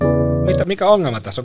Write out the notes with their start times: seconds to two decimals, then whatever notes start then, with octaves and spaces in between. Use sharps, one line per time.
0.01 E2 C#3 E3 D5
0.48 C#5